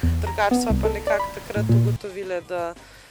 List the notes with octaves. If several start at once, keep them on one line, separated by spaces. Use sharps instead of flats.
E2
A#5
B3
C2
A4
D5
B5
A2
A#2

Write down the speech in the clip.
Drugač smo pa nekako takrat ugotovili, da,